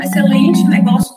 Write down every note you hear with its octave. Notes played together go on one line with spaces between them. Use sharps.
F#3
F3 G#3
G#3 C4
G#3
F#3 A#3
F3 G#3
F#3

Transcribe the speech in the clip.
excelente negócio